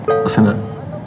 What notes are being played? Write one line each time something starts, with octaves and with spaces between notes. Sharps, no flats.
A4 C#5 F5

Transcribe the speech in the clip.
asi ne.